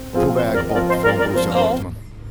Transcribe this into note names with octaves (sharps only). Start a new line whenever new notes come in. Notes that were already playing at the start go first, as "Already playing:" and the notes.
Already playing: C4
F3 C4 F4 G#4
C5
A#4 D5
D#5
F3 C4 F4 A#4 D5
C5 D#5
A#4 D5
A#4 D5
F3 C4 F4 C5
C5